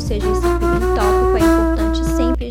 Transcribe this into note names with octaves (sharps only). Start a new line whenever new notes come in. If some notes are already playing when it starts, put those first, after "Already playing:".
F#4
F4
F4
F#4
F#4
E4
E4